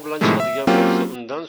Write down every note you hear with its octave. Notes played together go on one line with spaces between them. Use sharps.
A2 C3 D#3 F3 G#3 A3
E5
F#3 A#3 C4 C#4 F4 G4